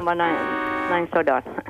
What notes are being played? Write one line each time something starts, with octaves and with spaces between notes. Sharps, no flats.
C4 D#4 F#4 G4 C#5 F#5